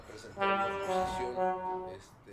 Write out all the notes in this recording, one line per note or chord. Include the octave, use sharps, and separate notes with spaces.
G3
F#3
F#3